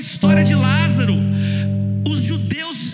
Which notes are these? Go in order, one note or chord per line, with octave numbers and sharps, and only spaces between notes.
G#2 D3 G3